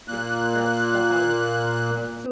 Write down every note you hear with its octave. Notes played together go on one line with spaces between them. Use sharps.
A#2 A#3 F#6